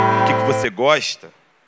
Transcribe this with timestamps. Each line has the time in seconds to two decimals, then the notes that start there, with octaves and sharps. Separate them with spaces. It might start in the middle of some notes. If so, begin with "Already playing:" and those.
Already playing: A2 G3
0.09 C4